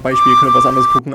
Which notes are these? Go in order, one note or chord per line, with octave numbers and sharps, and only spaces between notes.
D6
D6